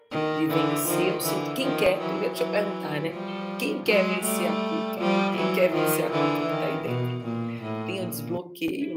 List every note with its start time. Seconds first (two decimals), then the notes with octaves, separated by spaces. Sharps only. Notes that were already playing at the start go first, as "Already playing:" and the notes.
0.12 D#3
0.49 D3 E3
0.87 D#3 F3
1.24 D3 E3
1.61 D#3 F3
1.99 E3 F#3
2.36 E3 F#3
3.11 F3 G3
3.86 F#3 G#3
4.24 G3 A3
4.99 F3 G3
5.36 E3 F#3
5.74 D#3 F3
6.11 D3 E3
6.49 D#3
6.87 B2
7.24 A#2
7.62 A2
7.99 A#2